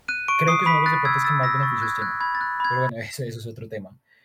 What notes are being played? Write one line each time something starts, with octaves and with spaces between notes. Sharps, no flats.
F#6 D#7
C#6 D7
D#6 C7
B5 B6
F#6 A6
E6 G#6
E6 A6
E6 A#6
C#6 A6
F#6 G#6
F#6 G#6
B5 G#6
A6
F#6
B5 G#6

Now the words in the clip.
creo que es uno de los deportes que más beneficios tiene. Pero bueno, eso, eso es otro tema.